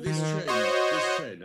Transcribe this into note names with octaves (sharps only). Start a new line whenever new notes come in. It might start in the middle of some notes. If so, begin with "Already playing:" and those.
D#3
F#4 C5 C#5 D#5